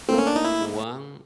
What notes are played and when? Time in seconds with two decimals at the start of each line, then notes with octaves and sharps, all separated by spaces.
0.08 A3 A#3 C4
0.18 C#4
0.27 D4
0.36 D#4
0.45 E4